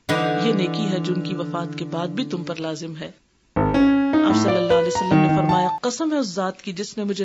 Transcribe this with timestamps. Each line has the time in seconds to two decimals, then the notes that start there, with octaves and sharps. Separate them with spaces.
0.09 D3 E3 D#4
3.56 G#1
3.74 C#4
4.13 D#4
4.30 A2
4.48 D5
4.70 B4
4.95 A#5
5.11 D#3
5.29 D#3
5.49 A5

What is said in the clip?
یہ نیکی ہے جو ان کی وفات کے بعد بھی تم پر لازم ہے۔ آپ صلی اللہ علیہ وسلم نے فرمایا، قسم ہے اس ذات کی جس نے مجھے